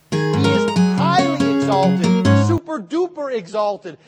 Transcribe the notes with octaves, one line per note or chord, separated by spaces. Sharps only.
D#3 G#4 G#5
G#2
A#4 A#5
G#3
A#5
F#3 G#4 G#5
C#3
C#3 C#4 C#5
C#4 G#4
C#3
G#4
F#3
F#3 A#3 A#4
G#2 C#4 C#5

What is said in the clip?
He is highly exalted, super duper exalted.